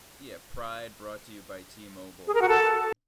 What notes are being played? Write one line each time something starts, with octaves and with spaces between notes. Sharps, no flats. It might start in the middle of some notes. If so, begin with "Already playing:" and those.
G#4
A#4
F#4
A4